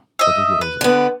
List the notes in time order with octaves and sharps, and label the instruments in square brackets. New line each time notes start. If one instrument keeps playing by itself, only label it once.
[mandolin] D#5 E5
B4
[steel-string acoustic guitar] D3 B3